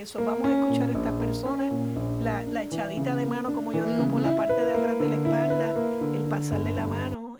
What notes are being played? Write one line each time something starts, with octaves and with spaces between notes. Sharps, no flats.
A#3
C#4
A#2
A#1
A#3
C#4
A#2
A#1
A#3
D4
E3
C#3
A#3
D4
E3
C#3
E4
B4
A#3
D3
E4
B4
A#3
D3
D3
G1
G2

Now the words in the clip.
eso, vamos a escuchar a estas personas, la, la echadita de mano, como yo digo, por la parte de atrás de la espalda, el pasarle la mano,